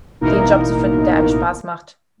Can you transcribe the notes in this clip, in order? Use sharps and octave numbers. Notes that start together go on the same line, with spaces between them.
A1 B2 A#3 D#4 E4 A#4